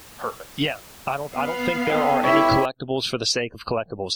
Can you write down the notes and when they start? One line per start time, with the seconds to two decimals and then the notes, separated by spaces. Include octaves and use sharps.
1.34 B3 F5
1.89 A4 D#5 G5
2.23 E4 G4 B4 C#5 E5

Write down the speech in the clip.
perfect. Yeah. I don't, I don't think there are any collectibles for the sake of collectibles.